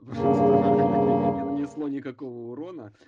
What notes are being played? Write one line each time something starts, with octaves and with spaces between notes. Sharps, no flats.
E2 G2 C#3 A#3